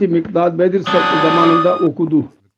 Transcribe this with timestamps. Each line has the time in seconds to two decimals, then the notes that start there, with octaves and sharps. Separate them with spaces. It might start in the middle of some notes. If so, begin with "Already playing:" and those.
0.87 F#3 D4 D#6